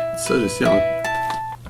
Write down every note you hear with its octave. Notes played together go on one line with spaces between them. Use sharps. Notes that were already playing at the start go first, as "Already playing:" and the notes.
Already playing: E4
B4
E4
A5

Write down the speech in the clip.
ça, je sais, en-